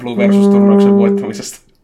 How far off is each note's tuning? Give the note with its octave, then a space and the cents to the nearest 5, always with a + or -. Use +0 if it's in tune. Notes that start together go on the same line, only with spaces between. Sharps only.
G3 +35